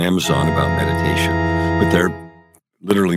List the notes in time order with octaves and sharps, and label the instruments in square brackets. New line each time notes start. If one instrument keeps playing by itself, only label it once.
[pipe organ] F2 E3 E4 G#4 F5 A#5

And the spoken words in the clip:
Amazon about meditation, but there are literally